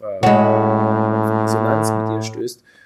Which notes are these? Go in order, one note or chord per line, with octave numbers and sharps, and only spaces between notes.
A2 G#3 C#4 F#4 B5